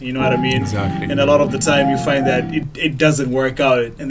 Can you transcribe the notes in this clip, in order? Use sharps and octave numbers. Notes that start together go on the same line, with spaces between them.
C3 D#3 F#3 A3 C4 G#5
B2 G3 A#3
F#2 C#3 E3 G3 G5
A2 F#3 B3
G#2 D#3 G3 A#3
G#2 E3 G3 G#5
F5
C3 F3 A3 C4
F5
G2 E3 A3 C4 F#5